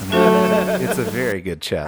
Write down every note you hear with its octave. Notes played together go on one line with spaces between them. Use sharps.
F#3 A3 D4 F#4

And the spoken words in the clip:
I mean, it was a, it's a very good chest.